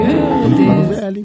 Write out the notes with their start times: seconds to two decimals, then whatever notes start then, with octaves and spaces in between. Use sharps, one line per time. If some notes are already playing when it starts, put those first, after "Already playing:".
Already playing: E1 A5
0.12 D2 C#3 E3
0.30 C#2 A5
0.50 C#3 E3
0.69 D#2 D#5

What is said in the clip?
Oh, Tô meu ficando Deus. velho, hein?